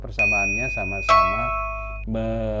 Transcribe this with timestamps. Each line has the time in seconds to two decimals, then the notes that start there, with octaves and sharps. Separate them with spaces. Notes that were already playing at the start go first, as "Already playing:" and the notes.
0.19 D#7
1.09 E5 C#6